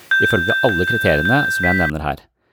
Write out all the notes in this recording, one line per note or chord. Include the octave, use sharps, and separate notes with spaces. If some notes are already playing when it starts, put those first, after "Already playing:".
G6
G6
G6
G6
G6
G6
G6
G6
B6